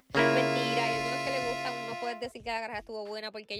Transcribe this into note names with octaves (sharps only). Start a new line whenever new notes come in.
C#3 A#3 E4 F4 E5